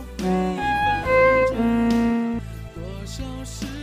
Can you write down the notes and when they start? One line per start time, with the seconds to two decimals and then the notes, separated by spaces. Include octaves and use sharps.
0.22 F#3
0.60 G#5
1.06 C5
1.55 A#3